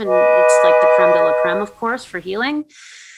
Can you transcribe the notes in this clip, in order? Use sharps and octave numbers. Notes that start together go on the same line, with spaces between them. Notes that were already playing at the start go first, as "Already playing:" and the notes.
B4 D#5 G#5 D6